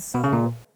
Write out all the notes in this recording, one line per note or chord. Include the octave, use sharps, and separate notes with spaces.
B2
C#3
A#2